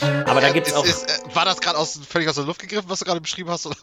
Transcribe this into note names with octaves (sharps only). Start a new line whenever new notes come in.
C#3 C#4
B3 C4 A4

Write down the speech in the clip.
Aber da gibt es auch. Ist, äh, war das gerade völlig aus der Luft gegriffen, was du gerade beschrieben hast?